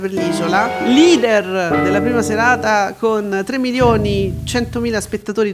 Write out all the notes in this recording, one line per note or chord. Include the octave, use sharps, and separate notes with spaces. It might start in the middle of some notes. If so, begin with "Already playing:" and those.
D#3 G3 E4 F5 C6
F2 F#4 G#4 A#4 F#5
F#1 D3 F#5 D#6 E6 B6
A1 D#2 C3